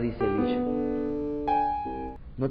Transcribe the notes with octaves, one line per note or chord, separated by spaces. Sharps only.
G4
D1 B3
D3
G5 G#5
C2